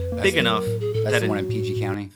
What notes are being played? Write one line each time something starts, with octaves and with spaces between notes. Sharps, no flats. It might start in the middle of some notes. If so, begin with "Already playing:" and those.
Already playing: F2 B4
A#3
B4
F#3 A#4
A2
G#4
A2 A4
G#4
F#3 F#4
A2
A2